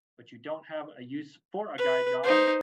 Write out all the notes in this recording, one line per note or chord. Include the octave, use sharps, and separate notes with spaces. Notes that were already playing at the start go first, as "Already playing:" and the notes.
B4
D#4 C5